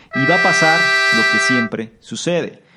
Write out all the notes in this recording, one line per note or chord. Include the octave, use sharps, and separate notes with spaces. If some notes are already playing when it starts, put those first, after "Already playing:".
G4 E5